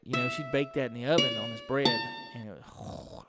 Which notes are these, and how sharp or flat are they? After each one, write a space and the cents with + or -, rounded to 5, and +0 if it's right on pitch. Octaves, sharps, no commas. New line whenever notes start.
E5 +0
D5 -40
A5 +45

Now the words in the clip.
You know, she'd bake that in the oven on this bread, and it was oh,